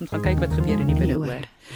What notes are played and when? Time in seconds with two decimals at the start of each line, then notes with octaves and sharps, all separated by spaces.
0.12 G#2 G#3
0.24 D#2 D#3
0.37 C#3
0.51 D#2 D#3
0.60 F2 F3
0.69 G#2 G#3
0.79 C#3
0.89 D#2 D#3